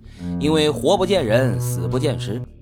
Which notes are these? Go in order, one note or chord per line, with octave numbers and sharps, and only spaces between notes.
F2
A#2
B2